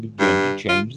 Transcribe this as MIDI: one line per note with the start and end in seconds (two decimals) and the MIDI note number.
0.20 0.55 43
0.69 0.79 65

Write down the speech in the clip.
begin to change